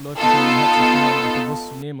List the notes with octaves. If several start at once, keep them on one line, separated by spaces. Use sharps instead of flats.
B3 D#4 F4 A4